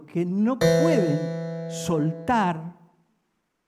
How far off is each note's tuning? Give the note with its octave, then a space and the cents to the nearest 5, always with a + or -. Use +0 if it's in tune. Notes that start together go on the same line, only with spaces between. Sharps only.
E3 +0 C5 +0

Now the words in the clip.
que no pueden soltar.